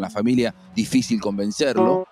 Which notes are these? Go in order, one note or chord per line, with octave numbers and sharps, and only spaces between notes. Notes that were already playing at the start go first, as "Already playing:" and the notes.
Already playing: A3
F#3
E3
F#3